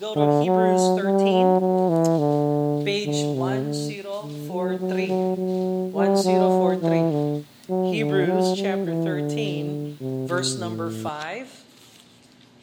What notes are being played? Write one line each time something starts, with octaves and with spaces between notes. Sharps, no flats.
D3
F#3
G3
F#3
F#3
E3
D3
D3
C3
D3
D3
F#3
F#3
F#3
F#3
G3
F#3
E3
D3
F#3
D3
F#3
G3
E3
D3
C3
C3
A2